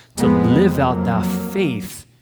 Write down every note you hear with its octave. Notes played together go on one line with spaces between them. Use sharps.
F2 G#3 B3
F#3 A#3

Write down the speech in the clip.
to live out that faith